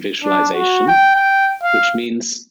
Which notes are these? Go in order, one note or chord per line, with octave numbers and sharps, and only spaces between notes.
D4
F#4
G5
G5
F5